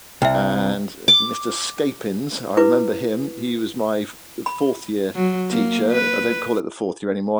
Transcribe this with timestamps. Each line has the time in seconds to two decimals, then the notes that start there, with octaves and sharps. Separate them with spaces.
0.22 C2 E5 G5
1.08 D6
2.57 E4 B4 D6
4.46 B5
5.15 F#3
5.51 A#3
5.92 B4